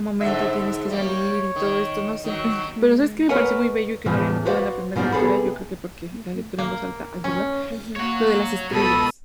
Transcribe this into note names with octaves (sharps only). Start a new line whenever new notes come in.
G#2 D3 E5
G3 A#3 C#5
D#3
D#3 F#3
A#4 B4 C#5 D#5 F#5 G#5
E2 A2 C#3 E3 F3
F#4 B4 C5 D5 F5 F#5
G#2 B2 F3 G3 D4
C3 B3 G#4 A4 B5
A#3
C#4
A#3 C#5 F#5
C#2 B2 A4 B5 D#6